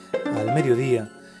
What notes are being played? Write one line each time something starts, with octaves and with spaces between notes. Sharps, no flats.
C5
D4
C5
F5
F4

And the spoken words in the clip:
al mediodía,